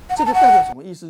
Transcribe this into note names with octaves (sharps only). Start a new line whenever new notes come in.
F#5
A#5
A5
F#5